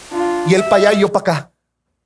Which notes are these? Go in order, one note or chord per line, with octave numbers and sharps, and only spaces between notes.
D4 F4
E5